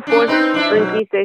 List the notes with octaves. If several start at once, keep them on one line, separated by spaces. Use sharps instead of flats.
C#4 D4
C4 D#4 B4
D4 E4
B2 F#3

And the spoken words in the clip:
fost închise